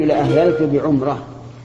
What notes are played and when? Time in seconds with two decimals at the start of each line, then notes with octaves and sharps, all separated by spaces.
0.11 D#4
0.17 A4
0.23 E4
0.29 A#4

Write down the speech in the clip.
لأهللت بعمرة.